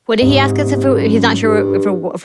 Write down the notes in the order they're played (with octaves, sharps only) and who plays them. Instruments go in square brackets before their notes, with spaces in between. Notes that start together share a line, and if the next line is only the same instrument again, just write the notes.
[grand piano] G#2 [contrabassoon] C3
[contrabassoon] F#2
G2